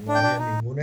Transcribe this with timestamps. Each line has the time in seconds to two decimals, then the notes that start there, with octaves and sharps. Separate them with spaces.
0.08 D4
0.15 G5
0.23 D4
0.38 D#4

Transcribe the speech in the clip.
no haya ninguna